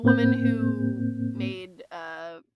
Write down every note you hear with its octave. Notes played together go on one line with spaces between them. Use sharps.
A2 A#3 C4 G6